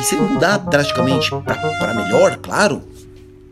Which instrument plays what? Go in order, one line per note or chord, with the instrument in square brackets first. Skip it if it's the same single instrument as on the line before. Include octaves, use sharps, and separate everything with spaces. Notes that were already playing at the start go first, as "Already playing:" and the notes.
Already playing: [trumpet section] G#4
[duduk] D#3
C3
C#3
F3
[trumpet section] D#5
[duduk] F3
F3
D#3
C#3
[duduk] C3 [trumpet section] F5
[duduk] D#3
F3
G#3
F#3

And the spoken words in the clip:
E se mudar drasticamente para melhor, claro,